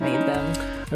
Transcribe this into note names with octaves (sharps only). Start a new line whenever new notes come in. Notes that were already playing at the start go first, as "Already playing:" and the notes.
Already playing: C#4 D#4 E4
D#4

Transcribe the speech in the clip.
made them. I